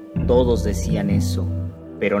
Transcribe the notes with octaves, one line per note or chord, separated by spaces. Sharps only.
G#1 E2 C3 F3
D#3 F3
F#2 B3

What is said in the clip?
todos decían eso, pero